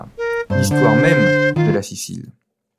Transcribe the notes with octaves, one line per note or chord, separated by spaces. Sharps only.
A#4
G2 C5
D3 C5
D#3 F4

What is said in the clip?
l'histoire même de la Sicile.